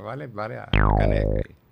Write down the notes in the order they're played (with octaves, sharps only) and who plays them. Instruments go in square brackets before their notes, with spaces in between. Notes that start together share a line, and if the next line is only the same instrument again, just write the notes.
[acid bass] G#1